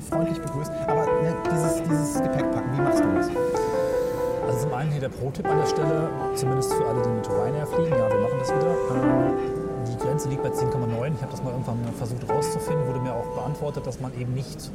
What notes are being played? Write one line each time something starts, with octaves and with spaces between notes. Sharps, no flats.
E4
A4
B4
F4
E4
D4
C4
E4
F4
E4
D4
E4
F4
B4
A4
C5
B4
B4
A4
G4
A4
G4
E4
G4
G4
A4
B4
B4
A4
B4
C5
B4
G4
C4
D4
E4
F4
G4
A4
A4
A4
A4
B4